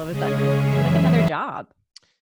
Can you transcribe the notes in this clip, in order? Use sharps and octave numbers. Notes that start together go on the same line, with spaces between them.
C#3 G#3 C#4 G#4
F#2 E3 C#4 G#4 E5